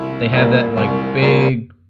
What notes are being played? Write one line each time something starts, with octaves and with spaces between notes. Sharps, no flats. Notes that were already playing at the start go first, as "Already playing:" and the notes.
Already playing: C2 E4
A#2 G3 A#3
C2
A#2 G3 A#3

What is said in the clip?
they have that like big